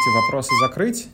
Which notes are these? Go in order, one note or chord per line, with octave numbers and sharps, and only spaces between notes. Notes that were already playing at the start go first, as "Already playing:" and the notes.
Already playing: C6
C6
D6